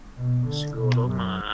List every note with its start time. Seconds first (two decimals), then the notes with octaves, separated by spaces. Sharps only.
0.17 B2
0.46 D3
0.75 B2
1.03 F#2